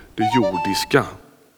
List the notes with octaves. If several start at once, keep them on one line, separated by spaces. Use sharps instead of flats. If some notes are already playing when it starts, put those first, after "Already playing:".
F#5
A#5
D5
A5